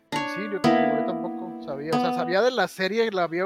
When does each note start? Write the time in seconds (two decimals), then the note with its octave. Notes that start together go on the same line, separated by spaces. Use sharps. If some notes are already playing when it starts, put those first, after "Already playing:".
0.12 D4 C#5
0.64 A#3 B3 E4
1.93 B3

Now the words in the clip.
y sí, yo, digo, yo tampoco sabía, o sea, sabía de la serie, la había